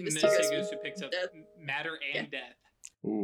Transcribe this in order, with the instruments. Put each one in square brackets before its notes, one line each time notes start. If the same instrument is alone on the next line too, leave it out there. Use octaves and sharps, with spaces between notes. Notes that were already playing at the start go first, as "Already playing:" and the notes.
[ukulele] G#4 A#4 D#5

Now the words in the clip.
Mastigos. Mastigos who picks up death. matter and Yeah. death. Ooh.